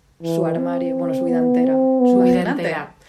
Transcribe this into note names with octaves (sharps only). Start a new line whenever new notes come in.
E3
C4
B3
C4
B3